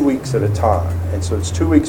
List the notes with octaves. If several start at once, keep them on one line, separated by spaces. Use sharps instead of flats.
C3
G#2
F2
F2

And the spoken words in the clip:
weeks at a time. And so it's two weeks